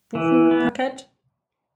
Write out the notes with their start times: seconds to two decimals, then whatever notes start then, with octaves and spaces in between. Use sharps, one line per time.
0.15 E3
0.51 B3